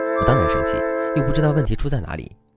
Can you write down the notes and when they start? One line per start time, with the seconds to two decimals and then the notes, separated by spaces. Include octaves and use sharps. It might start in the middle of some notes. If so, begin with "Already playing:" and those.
Already playing: E4 A4 C5
0.14 D6